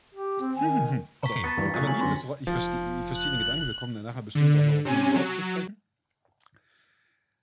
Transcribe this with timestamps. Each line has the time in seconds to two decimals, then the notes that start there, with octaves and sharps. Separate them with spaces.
0.14 G4
0.41 C4
0.57 D#3 G#5
1.23 A#5 C#6 B6
1.44 B3 B4 A5 A6 B6 C#7
1.57 G2 E3 A6
1.74 F#3 A3 A#3 F4 G#4
1.87 C#5 G#5 F#7
2.01 F#2 D3 B3 C6 A#6
2.47 F1 F3
3.16 F#6
4.35 D3
4.85 C3 C#4 G#5
5.16 F#3